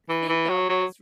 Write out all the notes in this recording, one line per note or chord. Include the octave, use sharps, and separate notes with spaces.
E3
E3
F#3
F#3